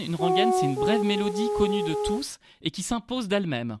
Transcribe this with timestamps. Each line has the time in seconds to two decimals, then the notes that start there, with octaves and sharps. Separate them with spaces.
0.20 F#4
0.77 G#4
1.04 G#4
1.34 G#4
1.90 G#4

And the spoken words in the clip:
Une rengaine, c'est une brève mélodie connue de tous et qui s'impose d'elle-même.